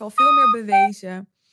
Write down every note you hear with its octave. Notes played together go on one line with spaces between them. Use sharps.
D#6
G5